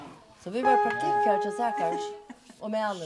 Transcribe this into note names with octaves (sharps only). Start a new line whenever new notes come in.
G#4 G#5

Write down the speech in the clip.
Så vi var praktikar till Sakars. Och med alla.